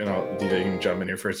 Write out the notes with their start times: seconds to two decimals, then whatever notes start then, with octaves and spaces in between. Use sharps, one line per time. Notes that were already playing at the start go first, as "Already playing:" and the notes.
0.06 F2 C3 D#3 G4
0.41 A#4
0.50 G#4